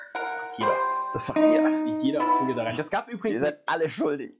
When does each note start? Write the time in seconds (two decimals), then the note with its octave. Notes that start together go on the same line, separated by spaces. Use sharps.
0.15 A#4 F#5
0.61 G3 C5
1.36 D#4
2.20 B3 E4